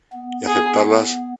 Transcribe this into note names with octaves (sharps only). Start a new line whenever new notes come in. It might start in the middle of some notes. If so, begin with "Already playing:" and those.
B3
G#4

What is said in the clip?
y aceptarlas